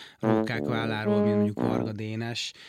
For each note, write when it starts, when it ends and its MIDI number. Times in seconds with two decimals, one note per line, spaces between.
0.23 0.42 45
0.53 0.93 38
1.05 1.45 56
1.57 1.82 35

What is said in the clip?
rókák válláról, mint mondjuk Varga Dénes,